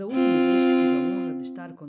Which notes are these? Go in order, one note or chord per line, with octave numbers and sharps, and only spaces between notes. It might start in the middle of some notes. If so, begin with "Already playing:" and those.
C4 F4